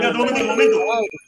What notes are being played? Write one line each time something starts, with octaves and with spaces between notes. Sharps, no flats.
C#5
C#4
A#4
B4
A4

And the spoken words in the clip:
Espérate un momento, un momento.